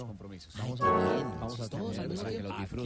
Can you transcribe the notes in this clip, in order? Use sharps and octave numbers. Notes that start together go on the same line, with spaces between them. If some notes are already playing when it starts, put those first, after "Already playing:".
D#3 F#3 A3 C#5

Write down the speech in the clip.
los compromisos. Vamos a tener, bien. vamos a Todos tener para que los disfruten.